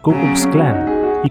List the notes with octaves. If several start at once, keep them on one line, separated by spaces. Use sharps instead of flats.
C#3 F#3
C#4
C#4
F#4
D#4
G#4
F#4